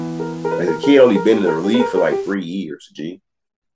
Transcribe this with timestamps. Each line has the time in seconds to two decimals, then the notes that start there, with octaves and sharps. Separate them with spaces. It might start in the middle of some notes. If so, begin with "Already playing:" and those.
Already playing: E3 B3
0.20 A#4
0.45 A#4
0.51 B4
0.68 A#4
0.83 A#4
1.00 B4
1.15 A#4
1.32 G4
1.47 A#4
1.64 G4
1.74 B4
1.80 A#4
1.96 A#4
2.12 G4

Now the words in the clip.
Like the kid only been in the league for like three years g.